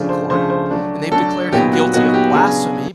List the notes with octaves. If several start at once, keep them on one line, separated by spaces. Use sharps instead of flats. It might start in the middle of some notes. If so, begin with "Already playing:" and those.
Already playing: C#3 F3 A3 D4
C5
C#3 F3 A3 D4 C5
C5
F#3 A3 D4
F#3 A3 D4 A4
A#2 F#3 B3 D#4 G4
F#4
A#2 F#3 B3 D#4 F#4
G4
C#3 F#3 B3 D4 G#4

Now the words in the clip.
court, and they've declared him guilty of blasphemy